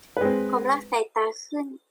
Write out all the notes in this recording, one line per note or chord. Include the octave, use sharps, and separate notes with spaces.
G#3 C4 B4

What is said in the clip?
ผมลากสายตาขึ้น